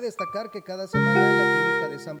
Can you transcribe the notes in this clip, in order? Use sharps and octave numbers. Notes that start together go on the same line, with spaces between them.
D6
C#3 G#3 A#4
F4 G4 F#5